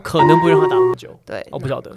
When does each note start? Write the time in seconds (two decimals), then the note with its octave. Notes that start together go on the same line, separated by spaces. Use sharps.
0.19 F4 A#5
0.45 G4
0.57 F#4
0.71 F#4